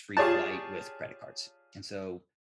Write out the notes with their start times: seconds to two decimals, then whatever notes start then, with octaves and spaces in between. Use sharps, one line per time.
0.17 F4 G4 G#4 C#5 D5 A5